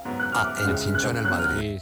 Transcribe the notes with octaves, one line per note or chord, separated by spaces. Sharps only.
G#2 F#3 B3
F#6
F6
D6
F6
C#2 C#3 G#3 C#4
F#6
C#2 B2 F#3 F#6
F6